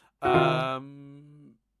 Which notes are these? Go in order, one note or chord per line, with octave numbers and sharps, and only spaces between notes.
F#4
D#3 F4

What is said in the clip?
go. Um,